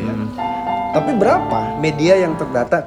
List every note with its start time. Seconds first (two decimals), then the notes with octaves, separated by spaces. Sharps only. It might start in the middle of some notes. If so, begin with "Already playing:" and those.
Already playing: B3
0.11 B3
0.38 C2 F5 A5
0.66 G3 F5 A5
0.93 D3 E5 G5
1.07 E5 G5
1.21 A1 D5 F5
1.35 F5 A5
1.49 A3 F5 A5
1.77 A3
2.05 G3
2.31 E3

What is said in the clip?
ya. Hmm. Tapi berapa media yang terdata